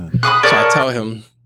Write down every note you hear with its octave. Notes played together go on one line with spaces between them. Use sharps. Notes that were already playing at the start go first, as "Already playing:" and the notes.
B5 D6 D#6 F#6
A4 A#4 C#5 D5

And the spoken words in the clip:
yeah. So I tell him,